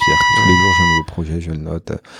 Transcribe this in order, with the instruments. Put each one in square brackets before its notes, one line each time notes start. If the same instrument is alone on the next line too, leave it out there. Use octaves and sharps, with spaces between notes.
[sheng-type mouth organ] B5